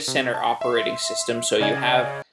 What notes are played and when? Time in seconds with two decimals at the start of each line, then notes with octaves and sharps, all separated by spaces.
0.08 C3
0.34 A5
0.61 E5 C6
1.60 C#3 D5 D#5 G#5 G#6